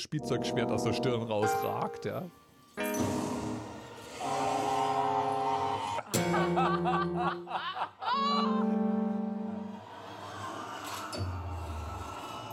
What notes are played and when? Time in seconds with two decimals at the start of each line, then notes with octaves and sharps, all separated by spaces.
0.18 C2 B2 A#3
1.42 C4 G#4 A#4 G5
2.77 G#3 B3 D#4
4.24 C#3 C4
6.14 E2 F3 F#5
8.14 G3 A3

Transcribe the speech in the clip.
Spielzeugschwert aus der Stirn rausragt, ja.